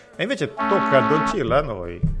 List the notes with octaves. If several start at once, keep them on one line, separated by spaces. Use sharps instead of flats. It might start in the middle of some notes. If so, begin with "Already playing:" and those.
A3 C#4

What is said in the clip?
E invece tocca addolcirla a noi.